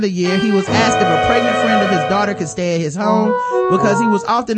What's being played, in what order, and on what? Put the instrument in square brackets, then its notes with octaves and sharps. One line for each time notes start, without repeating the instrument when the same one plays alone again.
[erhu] G4
[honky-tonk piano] A2 E3 B3 [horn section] C5 C#5 F#5 [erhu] D#5
[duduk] F#3
B4
F#4
C#3
A#4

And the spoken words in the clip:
the year he was asked if a pregnant friend of his daughter could stay at his home because he was often